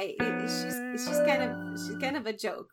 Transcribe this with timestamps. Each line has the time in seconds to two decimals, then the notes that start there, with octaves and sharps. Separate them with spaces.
0.20 F3 B3 D#4 C#5
1.06 F3 D4 D#4 F4 D5 F#6
1.36 G2 F#5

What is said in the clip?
It- she's she's kind of she's kind of a joke.